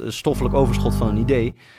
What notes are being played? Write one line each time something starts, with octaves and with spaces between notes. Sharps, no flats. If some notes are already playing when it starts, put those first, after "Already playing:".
G1